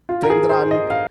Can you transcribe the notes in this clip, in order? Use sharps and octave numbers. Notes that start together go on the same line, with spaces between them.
F4
A#4
G#4
C5
D#5
F5